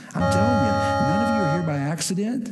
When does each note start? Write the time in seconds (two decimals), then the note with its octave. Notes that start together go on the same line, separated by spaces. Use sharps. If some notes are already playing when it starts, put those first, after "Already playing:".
0.20 F2 G#2 C#4 D#5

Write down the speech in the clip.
I'm telling you, none of you are here by accident.